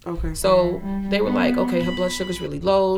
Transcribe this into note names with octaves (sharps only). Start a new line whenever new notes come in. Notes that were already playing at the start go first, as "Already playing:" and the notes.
E3
G3
B3
B5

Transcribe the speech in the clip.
Okay. So they were like, okay, her blood sugar's really low.